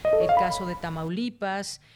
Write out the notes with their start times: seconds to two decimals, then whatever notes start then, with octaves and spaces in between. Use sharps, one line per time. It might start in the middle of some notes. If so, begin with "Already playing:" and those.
0.05 D#5
0.13 A4
0.21 C#5
0.29 F5
0.37 B5